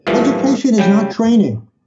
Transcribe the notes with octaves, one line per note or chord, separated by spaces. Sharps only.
G2 A#2 E3 F3 A3
C#3 G3 G5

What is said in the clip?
Education is not training.